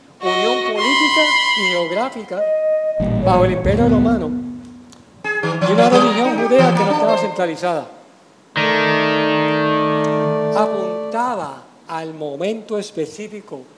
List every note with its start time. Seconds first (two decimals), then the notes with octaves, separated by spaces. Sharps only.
0.22 F#4 D#5
0.77 B5 C6
2.38 D#5
3.00 A1 A#2 G3
3.22 C#5
3.65 C#2 F#2 A2
3.78 B3
5.24 G#4
5.43 D#3
5.61 F3
5.78 F3
5.92 G3
6.07 A#4
6.25 D#4
6.38 G4
6.58 E3
6.75 A#3
6.90 D4
7.08 C5
8.57 D#3 A3 D5